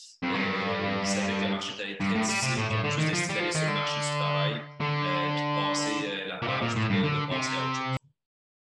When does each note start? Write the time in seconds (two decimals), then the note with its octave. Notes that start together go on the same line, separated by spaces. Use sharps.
0.23 F2
0.34 G2
2.00 G2
2.15 A2
2.29 G3
2.43 C3
2.57 A2
2.70 A2
2.84 D3
2.98 D#3
3.13 F3
3.30 G3
3.40 F3
3.55 D#3
3.68 D3
4.81 D3
6.42 A#2
6.48 C3
6.61 A#2
6.76 A2
6.90 G2
7.04 D3
7.32 C3